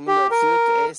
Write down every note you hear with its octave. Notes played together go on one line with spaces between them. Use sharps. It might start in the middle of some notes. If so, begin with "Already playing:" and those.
G4
A#4